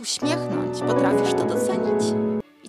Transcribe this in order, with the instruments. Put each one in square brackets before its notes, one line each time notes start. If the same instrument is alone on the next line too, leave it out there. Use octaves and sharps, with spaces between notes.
[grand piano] B2 D4 D5
F#3 D4 D5
B2 D4 D5
B4
C#4 C#5
F#3 G#3 G#4
F#4
A4
A2 G#3 G#4
B3 B4
F#3 A3 A4
G#3 G#4
A2